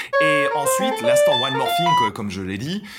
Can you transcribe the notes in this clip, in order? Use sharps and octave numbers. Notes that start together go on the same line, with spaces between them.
C#5
A#4
C5
C4
A4
D5
A5
A#4
F5
B5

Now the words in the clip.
Et ensuite, l'instant One More Thing, que- comme je l'ai dit,